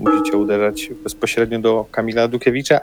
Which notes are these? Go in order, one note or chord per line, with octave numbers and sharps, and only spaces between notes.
D4 D#4 A#4 B4 D6